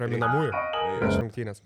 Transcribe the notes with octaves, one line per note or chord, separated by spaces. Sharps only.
G#5 D#6 F6 F#6
D#5 F5 B5 C#6 D7 D#7
A#4 G#5 D#6 F#7
F#1 C#2 B4 C5 F6 D7